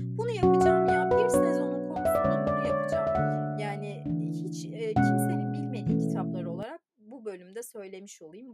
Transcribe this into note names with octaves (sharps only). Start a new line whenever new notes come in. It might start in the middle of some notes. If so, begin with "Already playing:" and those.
Already playing: B2 F#3 C#4
F#3 C#4 F#4
F#5
E5
F#5
B4
F#3 B3 D4 C#5
F#5
E5
D5
D3 G#3 C#4 C#5
D5
D5
C#5
E5
E5
D3 A3 D4 F#5
E3 A3 D4
B2 G#3 C#4 F#5
E3 A3 C#4